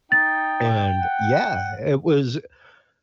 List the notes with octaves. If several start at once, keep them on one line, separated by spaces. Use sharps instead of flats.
D#4 G5 A6
F#5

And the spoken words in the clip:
Wow. And yeah, it was